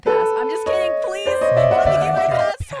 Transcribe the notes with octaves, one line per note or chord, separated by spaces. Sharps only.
A4 B4
C#5 D#5
C5 D5
C#5 D#5
D5 E5
E5 F#5
D5 E5
E5 F#5
E5 F#5
D#5 F5